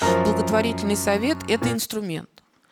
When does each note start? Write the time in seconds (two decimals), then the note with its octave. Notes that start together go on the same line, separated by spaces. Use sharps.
0.02 F#2 F3 A#4
1.62 A#2